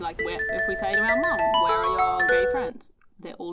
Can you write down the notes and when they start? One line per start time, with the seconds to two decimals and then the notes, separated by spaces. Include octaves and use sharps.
0.19 A4 B6
0.39 A6
0.49 E5
0.59 A6
0.79 E5
0.93 A6
1.08 E5 B6
1.24 A6
1.39 E5 A5
1.54 B5
1.69 A4 E6
1.84 C#6
1.99 F#5 E6
2.20 A6
2.29 B4 F#6